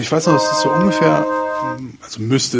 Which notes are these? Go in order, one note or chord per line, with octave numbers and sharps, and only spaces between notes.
D#4 C5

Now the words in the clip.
ich weiß noch, es ist so ungefähr, also müsste